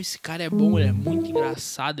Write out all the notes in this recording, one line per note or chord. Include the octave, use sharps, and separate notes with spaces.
G#3
G2
E4
A#4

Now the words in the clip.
esse cara é bom, ele é muito engraçado,